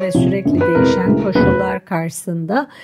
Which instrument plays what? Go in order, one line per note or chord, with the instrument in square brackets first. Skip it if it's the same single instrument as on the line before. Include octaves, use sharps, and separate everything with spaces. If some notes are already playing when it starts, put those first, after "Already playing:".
Already playing: [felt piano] C#5
[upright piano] C2 C3 F3
G1 F#2 D3
[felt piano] B4
[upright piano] F2 C3 E3 G#3 B3 [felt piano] A#4
[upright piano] D2 C#3 E3 G#3
[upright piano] F1 E2 C#3 F#3 [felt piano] B4